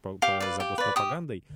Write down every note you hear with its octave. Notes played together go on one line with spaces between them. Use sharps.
G4 F5
B4 D5
G4
B4 D5
G4 D#6